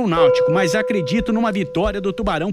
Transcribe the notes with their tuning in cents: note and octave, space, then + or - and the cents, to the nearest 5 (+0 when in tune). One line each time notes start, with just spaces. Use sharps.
B4 +30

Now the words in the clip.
o Náutico, mas acredito numa vitória do Tubarão